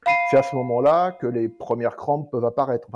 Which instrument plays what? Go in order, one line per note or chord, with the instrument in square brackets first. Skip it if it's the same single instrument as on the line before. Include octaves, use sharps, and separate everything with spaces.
[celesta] F5 B5 C7 D#7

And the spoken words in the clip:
C'est à ce moment-là que les premières crampes peuvent apparaître.